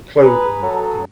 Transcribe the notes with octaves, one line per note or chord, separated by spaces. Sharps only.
B4 G#5 A#5 D#6
F#3 A4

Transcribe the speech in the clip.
clothe them and to feed